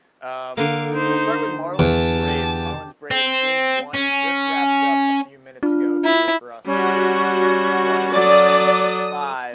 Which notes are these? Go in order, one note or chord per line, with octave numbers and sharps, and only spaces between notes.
D3 A#3 F5
D#4 C5
E2 A5
G4
C4
C#4
D4 F4 F6
E4
G3 C#4 F#4
F#3 A4 D5 D#6